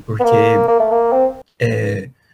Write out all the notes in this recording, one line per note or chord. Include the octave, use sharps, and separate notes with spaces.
B3
A#3
A#3
A3
A#3
C4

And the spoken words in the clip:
porque é,